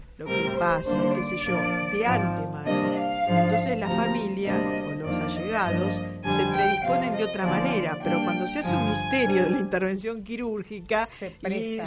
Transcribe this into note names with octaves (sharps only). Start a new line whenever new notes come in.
D2 C3 G3 C4 A#4
C5
D#2 D3 G3 A#3 D4 C5
D5
A#2 F3 A#3 D4
G#2 F3 C4
C3 G3 A#3 D4 D#5
F5
G#2 F3 G#3 D4
D2 C3 F3 A#5
D2 C3 G3 A#3 D4 D#5
F2 D#3 A#3 D4 D5
D#5
G2 F3 A#3 D4
F2 D3 G3 D4 G#5
G5
C3 F3 C4 F5
D#5
D#2 D3 F3 G#3 D5
D5
A#2 G3 A#3 D4 G5
G2 D3 F3 G#3 G#5
C3 G3 D4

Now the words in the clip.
lo que pasa y qué sé yo, de antemano, entonces la familia o los allegados se predisponen de otra manera, pero cuando se hace un misterio de la intervención quirúrgica Se y presta.